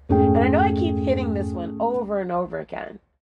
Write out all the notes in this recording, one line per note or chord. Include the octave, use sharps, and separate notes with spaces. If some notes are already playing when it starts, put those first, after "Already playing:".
F2 G#2 A3 C#4 G#4 G5